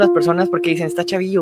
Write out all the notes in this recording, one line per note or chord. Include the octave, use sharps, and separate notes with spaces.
F4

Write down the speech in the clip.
las personas porque dicen, está chavillo,